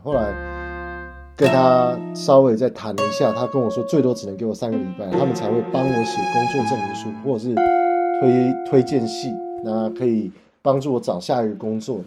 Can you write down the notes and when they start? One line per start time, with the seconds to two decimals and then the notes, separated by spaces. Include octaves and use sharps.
0.12 C#2 F3 B3 C5
1.42 F3 D#4 E5
2.98 C#5
4.72 C4
5.12 D#3 F3 F#3
5.76 G#5
6.59 A2
7.57 F4 F5 F#5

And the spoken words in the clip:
后来跟他稍微再谈了一下，他跟我说最多只能给我三个礼拜，他们才会帮我写工作证明书或者是推推荐信，那可以帮助我找下一个工作。